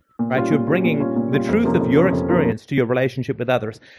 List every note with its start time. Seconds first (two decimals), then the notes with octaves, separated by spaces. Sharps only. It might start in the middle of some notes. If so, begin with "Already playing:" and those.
0.19 A#2
0.35 G3 C#4 F4
0.51 A#2
0.67 G3 C#4 F4
0.84 A#2
0.99 G3 C#4 F4
1.16 A#2
1.32 G3 C#4 F4
1.48 F2
1.64 C3 F3 A#3 C#4
1.80 F2
1.96 C3 F3 A#3 C#4
2.12 F2
2.29 C3 F3 A#3 C#4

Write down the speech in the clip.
right? You're bringing the truth of your experience to your relationship with others.